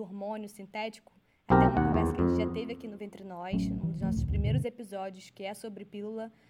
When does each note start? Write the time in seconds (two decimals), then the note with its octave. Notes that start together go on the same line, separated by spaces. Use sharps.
1.50 B1 C4 G4 A#4 A#5
1.77 D#2 F#5
1.94 E2
2.19 F2
3.53 A1 F#3 A3 C#4
3.83 E3
4.01 D#1 D2 F3 A3
4.16 C#2 A2 D3
4.28 D2 G2 D3
4.44 G2 B2 D3 D#3